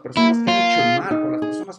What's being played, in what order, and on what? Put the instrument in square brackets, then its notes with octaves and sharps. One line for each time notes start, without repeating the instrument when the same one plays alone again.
[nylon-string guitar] A#3 [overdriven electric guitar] E4
[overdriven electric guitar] F4 [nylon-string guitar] C#5
[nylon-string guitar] G#4
D#4
G#4